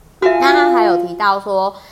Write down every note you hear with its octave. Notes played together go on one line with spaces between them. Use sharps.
F4 F#4 A4 E5 G#5 F6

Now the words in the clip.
那他还有提到说，